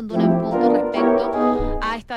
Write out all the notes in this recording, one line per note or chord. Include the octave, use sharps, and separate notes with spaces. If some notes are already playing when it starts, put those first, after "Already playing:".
F3 A3 C4 E4 G4
B3 D4 F4 A#4
B3 E4 G4 A#4 C#5
B3 D#4 G#4